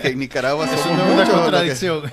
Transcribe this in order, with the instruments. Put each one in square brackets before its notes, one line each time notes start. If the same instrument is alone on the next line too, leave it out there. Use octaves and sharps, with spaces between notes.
[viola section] C4 C#4 [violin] E5
[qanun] A#3 D#4 F5 [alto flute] E4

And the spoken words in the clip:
que en Nicaragua somos Eso no es una contradicción,